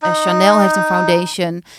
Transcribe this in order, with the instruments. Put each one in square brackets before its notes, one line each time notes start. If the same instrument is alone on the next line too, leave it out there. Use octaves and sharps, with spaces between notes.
[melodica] D#4